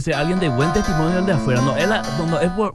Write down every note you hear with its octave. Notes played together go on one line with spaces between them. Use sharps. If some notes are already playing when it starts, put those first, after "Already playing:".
B3 E4
F2
F3 B3 F4
C5
F2 B3 B4
A2
A2
A2 C4 C5
B3 B4
G3 A3 A4
B3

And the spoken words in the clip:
ser alguien de buen testimonio el de afuera. No, él, no es por-